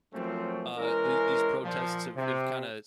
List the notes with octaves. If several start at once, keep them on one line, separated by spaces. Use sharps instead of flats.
F3 F#3 A3 A#3 C4 C#4
E3 G#3 C#4 A#4
A#2 F3
C3